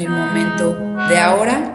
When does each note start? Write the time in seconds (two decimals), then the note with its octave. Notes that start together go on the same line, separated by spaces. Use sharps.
0.06 B3 D#4
0.29 G#3
0.52 G#3
0.75 G#3
0.97 F#4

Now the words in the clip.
el momento de ahora,